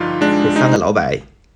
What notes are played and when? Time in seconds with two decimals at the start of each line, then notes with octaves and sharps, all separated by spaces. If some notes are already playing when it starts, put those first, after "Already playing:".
Already playing: G2 D3 F3 D#4 F4 G4
0.21 G#3 D4
0.55 G#3 D#4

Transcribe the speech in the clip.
这三个老板